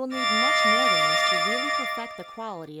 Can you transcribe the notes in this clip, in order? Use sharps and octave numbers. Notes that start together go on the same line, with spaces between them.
D#5 F5 D6 A6 A#6